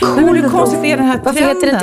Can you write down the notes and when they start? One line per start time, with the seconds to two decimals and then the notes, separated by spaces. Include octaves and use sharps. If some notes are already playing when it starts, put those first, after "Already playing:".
0.02 B2 F#4
0.31 B2
0.58 B2 G4
0.73 E4
0.87 B2